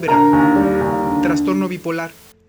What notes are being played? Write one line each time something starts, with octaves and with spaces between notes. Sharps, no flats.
D3 A#4 A#5
D#2
G3
D#2
D3